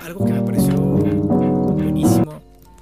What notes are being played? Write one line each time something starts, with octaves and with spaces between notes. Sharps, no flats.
A#2 G3 A#3
C#2 C#3 F#3
G2 D#3 G#3
C#3 F#3 B3 D#4
D#2 D#3 G3
A#2 F#3 B3 E4